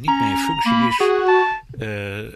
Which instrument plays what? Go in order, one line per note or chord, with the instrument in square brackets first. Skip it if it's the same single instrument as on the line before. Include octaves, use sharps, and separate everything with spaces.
[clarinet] C#4 [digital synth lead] A#5
[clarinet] A#3 [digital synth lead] B5
[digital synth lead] F#4 [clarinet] G#4
[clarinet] A5